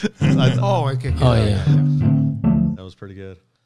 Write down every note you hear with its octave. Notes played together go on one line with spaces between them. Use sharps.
D3 E3 G3 C4
B2
D#1
D3 B3
A2 D3 A3 C4
D2 F3 F#3 A3